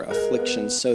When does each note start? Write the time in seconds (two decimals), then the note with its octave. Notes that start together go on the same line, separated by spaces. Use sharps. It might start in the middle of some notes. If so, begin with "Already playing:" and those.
0.11 G#3 A#4
0.39 B3